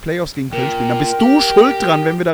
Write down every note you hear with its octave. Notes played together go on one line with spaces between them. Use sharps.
A#2 A#4 G5
G4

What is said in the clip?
Playoffs gegen Köln spielen, dann bist du schuld dran, wenn wir da